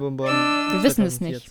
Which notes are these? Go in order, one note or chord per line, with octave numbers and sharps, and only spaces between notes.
D4 D5 D#5 E6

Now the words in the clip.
Wir wissen es nicht.